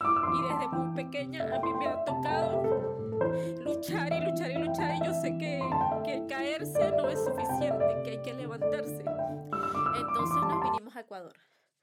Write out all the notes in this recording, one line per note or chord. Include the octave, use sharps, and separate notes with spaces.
E6
E4 D6
E6
C6
E3 D6
C6
C4 A5
E3 G5
C4
C3
A3 E5
G5
E4 C6
G5
D4 E5
C3 A5
A5
A3 G5
E5
C3 G4
A4
C5
G3 A4
A2
A4
E3 C5
E4
E4 D5
E3
C4 E5
E3
E4 E5
G5
E3 A5
G5
C4 E5
E3
C4
C6
D3 A5
G5
A3 E5
E4
E4
D3
D5
G3 E5
D5
D3 C5
A4
C4 C5
A5
C3 G5
D5
A3 E5
D5
C3
C4
D3
A3 D5
D3
D4 E5
G5
D3
G3 E6
E6
D3 D6
E6
D4 E6
D6
E3 C6
D6
G3 A5
C6
A5